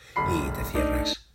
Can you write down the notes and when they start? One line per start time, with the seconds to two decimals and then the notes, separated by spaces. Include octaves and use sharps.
0.16 F#1 D3 B5 C7
0.74 A3 D4 D#4 D5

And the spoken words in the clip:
y te cierras,